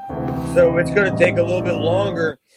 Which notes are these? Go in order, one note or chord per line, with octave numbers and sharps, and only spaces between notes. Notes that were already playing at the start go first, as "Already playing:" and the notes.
Already playing: G5
D2 C3 E3 G#3
D2 C3 E3 G#3 D#5
A1 A2 E3 G3 D#5
A1 A2 E3 G3 D5
C5
A1 A2 F3 G#3 C#5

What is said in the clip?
So it's going to take a little bit longer,